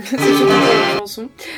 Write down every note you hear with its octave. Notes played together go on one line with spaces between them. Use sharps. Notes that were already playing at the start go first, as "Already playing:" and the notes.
C#3 G4
F#2 G#3 A#3
C3 C4 F4